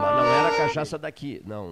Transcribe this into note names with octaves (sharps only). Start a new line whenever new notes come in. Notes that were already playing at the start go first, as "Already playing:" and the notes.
Already playing: D4
A#4